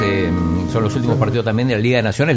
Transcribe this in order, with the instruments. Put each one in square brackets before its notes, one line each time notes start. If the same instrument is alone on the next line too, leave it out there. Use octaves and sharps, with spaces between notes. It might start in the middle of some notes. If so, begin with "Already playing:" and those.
Already playing: [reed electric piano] A#3 [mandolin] D#4
[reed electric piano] F#3
C3
C3